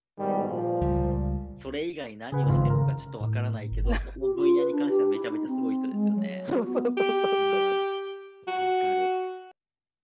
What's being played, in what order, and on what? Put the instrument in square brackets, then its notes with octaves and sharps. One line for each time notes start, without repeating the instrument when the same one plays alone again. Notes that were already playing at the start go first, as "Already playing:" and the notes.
[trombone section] G#2 B2 D#3 [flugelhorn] G3
[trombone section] A#2 [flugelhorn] F3
[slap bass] C#2 G3
[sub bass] C#3 [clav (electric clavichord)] G#4 B4 F#5
[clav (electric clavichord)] G#1 F2 F4
A#4
[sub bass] A2
G1
[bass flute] G4
F4
B4
D4
G4
E4
D#4
C4
G#3
F#3
F#4
B3
[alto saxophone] G4
F#4